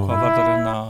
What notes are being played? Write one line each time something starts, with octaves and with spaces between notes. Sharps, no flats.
E4